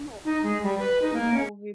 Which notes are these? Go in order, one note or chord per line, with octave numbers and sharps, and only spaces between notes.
D#4
G#3
G3
B4
D#4
A#3
C#4